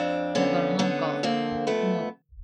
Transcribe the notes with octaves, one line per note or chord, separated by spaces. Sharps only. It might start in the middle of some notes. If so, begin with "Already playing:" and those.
Already playing: F2 C4 D4
D3 B3 C#4
D3 B3 C#4
F2 A#3 C4
F2 A3 B3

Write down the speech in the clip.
だからなんか、もう